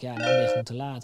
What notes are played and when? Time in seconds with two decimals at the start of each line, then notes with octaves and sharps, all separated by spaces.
0.17 D#4
0.20 D5
0.23 F5
0.27 C5